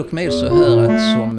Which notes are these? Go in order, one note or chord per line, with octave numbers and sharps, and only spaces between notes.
E2
F4
A#2
A3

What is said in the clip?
och med så här att som